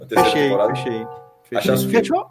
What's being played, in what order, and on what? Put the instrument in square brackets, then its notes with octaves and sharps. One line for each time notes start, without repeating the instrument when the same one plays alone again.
[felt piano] A#4 C5 F#5 G#5 A5 D6
G3 C4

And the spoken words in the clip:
Fechei, temporada? fechei. Achasse fechou?